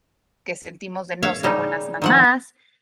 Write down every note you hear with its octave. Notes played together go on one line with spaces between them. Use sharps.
C#5 E5 F5
C#3 G3 D#4
D#3 F3 F#5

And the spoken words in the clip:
que sentimos de no ser buenas mamás.